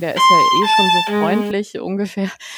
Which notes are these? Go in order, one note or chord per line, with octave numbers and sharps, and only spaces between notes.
C6
A5
G#3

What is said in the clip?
Der ist ja eh schon so freundlich ungefähr